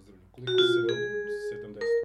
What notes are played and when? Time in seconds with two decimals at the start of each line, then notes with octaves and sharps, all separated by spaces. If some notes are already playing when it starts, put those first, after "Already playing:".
0.47 F#4
0.58 F4
0.89 G#4
1.81 A#4